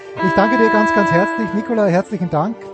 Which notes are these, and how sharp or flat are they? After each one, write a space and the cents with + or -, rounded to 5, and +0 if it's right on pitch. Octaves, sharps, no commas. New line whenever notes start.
E4 +0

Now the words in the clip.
ich danke dir ganz, ganz herzlich. Nikola, herzlichen Dank.